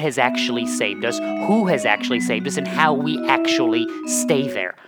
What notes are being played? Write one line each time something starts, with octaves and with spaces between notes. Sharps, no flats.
B3 E5
F#4
B3 E5
D#4
F#4
G#3
D#4 E5
E5
G#3 F#5
G#3 E5
G#3
G#3 D#5
C#4
B3
F#3
F#3
F#4
F#3 E5
B3
B3
F#4
E4 D#5
E4 E5
E4 E5
E4
F#4
D#4
B3 D#5
B3
F#4 C#5
F#4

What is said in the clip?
has actually saved us, who has actually saved us, and how we actually stay there.